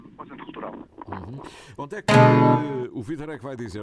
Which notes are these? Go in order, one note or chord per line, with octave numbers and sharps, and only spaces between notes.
B2 D3 G#3